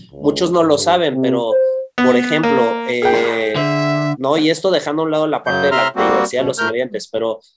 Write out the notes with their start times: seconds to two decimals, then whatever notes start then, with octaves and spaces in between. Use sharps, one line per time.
0.12 C#2
0.60 G2
1.12 C3
1.51 C5
1.98 B3
2.43 A#3
3.02 G#4 G5
3.56 D3 E5
5.47 F#2 C#3 F#3 G6
5.71 C3 E5 A#5 C6 F6
5.96 G3 A#3 C4 F#4
6.36 B2
6.58 G#2 A3 A#4 F6 G6